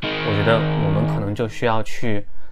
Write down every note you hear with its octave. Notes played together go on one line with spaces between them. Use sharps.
D#3 G#3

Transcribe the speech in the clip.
我觉得我们可能就需要去